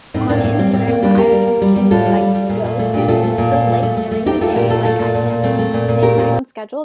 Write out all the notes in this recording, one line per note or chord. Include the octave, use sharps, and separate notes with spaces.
A2 C4 D#4
A2 A#3 D4
C4
A2 A#3
G3 C4
A2 C4
A#3 C4
G3 A#3 D4
A#3 G4 A#4
G3
A#3
G3
G3
A2 F4 A4
G3
G3
G3
A#2
A#2
A3
A#2 G4
A3 F4 A4
A3
A#2
A#2
A3
A3
A3
A3
A3 D#4 G4
A3 F4 A4
A#2 G4 A#4
A3 F4 A4
A3 F4 A4
A#2
A#2
A#2
A3 C4
A3
A#2
A#2
A3 G4 A#4
A#2